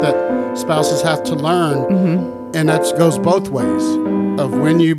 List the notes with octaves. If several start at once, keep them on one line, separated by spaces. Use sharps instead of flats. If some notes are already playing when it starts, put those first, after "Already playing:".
Already playing: D4 F4 A4 C5
B3
D4 F4 A4 C5
B3
D4 F4 A4 C5
B3
D4 F4 A4 C5
G3
B3 D#4
G3
B3 D#4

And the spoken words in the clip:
that spouses have to learn, Mm-hmm. and that goes both ways. Of when you